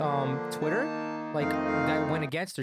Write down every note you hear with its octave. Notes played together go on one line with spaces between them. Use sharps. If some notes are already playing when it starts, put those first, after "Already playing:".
Already playing: D3 F3 A#3 D4
D#3 A#3 D#4 A5
F2 D#3 A3 C4 D#4 F5
D#5
F5